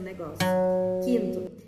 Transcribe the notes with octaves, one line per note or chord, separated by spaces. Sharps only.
F#3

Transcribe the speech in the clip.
negócio. Quinto,